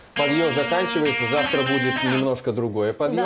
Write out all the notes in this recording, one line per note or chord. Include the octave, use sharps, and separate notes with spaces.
A#3
A#3
C4
C#4
C4
C4
D#4
G#3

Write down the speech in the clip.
Подъем заканчивается, завтра будет немножко другое подъем.